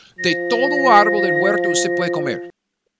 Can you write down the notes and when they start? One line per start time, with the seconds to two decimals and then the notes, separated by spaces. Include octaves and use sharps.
0.19 F3 A#6